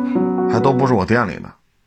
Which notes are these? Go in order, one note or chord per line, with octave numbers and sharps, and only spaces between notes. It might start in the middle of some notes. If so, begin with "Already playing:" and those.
Already playing: B3 C#4
F#3
F#4
B4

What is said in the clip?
还都不是我店里的。